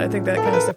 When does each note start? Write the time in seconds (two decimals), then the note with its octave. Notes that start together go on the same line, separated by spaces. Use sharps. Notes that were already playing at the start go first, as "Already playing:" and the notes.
Already playing: A2 F3 G#3 C#4 F#4
0.37 A4
0.45 A#4
0.53 B4